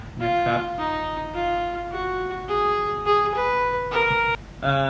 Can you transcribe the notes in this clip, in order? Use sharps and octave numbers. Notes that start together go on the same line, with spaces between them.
F4
D#4
F4
F#4
G#4
G#4
B4
A#4